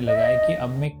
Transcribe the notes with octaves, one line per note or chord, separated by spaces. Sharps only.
D#5
E5
D#5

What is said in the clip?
लगा है कि अब मैं